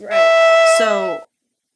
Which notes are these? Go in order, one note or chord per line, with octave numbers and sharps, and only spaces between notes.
E5